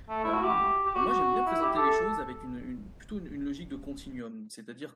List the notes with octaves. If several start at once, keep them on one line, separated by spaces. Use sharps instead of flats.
A3
E4
F#4
G4
G4
F#4
F#4
E4
G4
A4